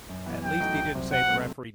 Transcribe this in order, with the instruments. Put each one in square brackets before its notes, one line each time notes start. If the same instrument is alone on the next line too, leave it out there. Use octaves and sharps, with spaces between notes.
[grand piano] F#2
E3 B3
[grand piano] F#2 [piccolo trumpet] G5
[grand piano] E3 A3 D#4 F#4
C2
C3 F#3 C4
[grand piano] C3 [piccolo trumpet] F#5
[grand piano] F#3 A3 C4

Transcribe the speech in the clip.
me. At least he didn't say the referee